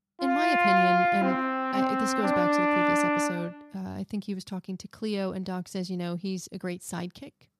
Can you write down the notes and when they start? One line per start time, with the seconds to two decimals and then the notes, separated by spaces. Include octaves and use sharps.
0.21 F4
1.23 C4
1.73 C4
2.24 D4